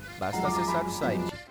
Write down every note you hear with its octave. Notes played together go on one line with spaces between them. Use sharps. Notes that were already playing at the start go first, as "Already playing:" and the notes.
F#2 F3 G#3 F#5 A#5
A#5 D6
A#5 D6
G#5 B5
F#2 F3 G#3 B3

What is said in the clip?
basta acessar o site